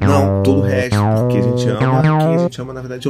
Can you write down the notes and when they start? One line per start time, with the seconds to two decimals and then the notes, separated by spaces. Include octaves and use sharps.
0.02 G2
0.92 G#2
1.06 A2
1.21 B2
1.80 C3
2.04 D#3
2.26 E3
2.37 F3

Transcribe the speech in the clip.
Não, todo o resto, porque a gente ama, quem a gente ama na verdade é